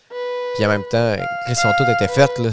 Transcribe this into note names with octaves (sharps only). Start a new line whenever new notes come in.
B4
F5
F5
B4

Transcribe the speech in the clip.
Puis en même temps, Chris, ils ont tout été faites, là.